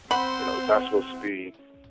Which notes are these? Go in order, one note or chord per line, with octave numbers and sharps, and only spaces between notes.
C4 C5 F#5 B5